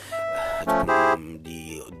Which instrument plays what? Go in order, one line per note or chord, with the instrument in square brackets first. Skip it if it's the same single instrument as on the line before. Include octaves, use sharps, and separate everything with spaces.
[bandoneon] E5
F3 A3 C#4
E4 G4 G#4 C5